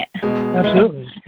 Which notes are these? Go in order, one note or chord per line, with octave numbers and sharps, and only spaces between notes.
B2 G#3
G#3 B3 E4